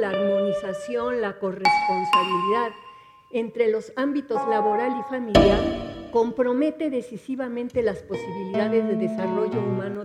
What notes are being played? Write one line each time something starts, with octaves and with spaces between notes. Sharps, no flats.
D5
G#5
C6
C#4 C5 G#5
A#1 G2 B3 E4 D5 D#5
A#4
A3
F#3
B2